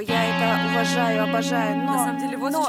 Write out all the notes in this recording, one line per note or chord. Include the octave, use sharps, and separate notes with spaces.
F3 C4 C#4 A5